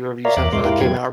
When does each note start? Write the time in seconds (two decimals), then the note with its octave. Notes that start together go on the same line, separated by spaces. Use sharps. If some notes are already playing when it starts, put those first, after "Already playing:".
0.25 A#4 C#5 D5 E5 F5 A#5
0.37 E2 E5 D6 F#6
0.53 G#2 G#3 C6 D6
0.65 E4 G4 A#4 F5
0.81 A#2 F#3 G#6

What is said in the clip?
review something that came out